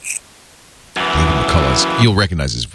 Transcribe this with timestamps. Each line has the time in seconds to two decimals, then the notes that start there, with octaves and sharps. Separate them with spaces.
0.97 F#2 E3